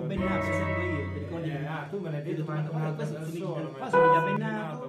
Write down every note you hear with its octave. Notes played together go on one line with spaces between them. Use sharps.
F#2 D#4 E4 C#5 E5
B4